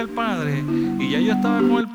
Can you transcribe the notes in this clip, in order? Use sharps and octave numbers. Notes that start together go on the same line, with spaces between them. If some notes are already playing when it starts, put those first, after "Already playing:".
Already playing: G4
D4
B3
D3
D4
B3 E4
G3
D4
B3
G3
D4
B3 G4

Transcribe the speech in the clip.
al Padre y ya yo estaba con el